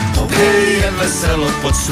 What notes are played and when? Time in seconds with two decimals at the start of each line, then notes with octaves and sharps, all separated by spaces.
0.13 D4
0.19 C4
0.24 A#3
0.29 D4
0.35 G#4